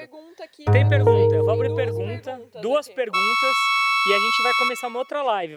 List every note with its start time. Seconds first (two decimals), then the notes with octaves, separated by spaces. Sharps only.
0.67 G#2
1.07 A#4
3.14 C#6 E6